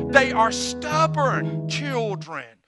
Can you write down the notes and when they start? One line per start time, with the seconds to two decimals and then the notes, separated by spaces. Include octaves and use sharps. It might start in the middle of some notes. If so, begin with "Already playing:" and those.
Already playing: E2 C#3 G#3
0.09 B3
0.91 D#3
1.32 E3 G#3 D#4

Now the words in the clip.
They are stubborn children.